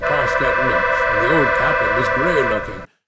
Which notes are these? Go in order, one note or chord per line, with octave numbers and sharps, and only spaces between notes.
B4 C5 D5 E5